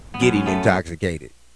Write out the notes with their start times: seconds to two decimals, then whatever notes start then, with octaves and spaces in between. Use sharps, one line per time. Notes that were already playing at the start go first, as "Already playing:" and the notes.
0.14 B3
0.21 F#2 C#4
0.36 C#4
0.46 A3 B3